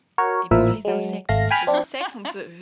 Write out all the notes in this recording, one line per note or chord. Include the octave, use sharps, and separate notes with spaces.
F#4 A#4 C#5
A1 A#2 F3 E4 A#4 E5
F#3 G#3
G#1 A3 F5 A#6
G5 G#5 B5 F6
C4 D4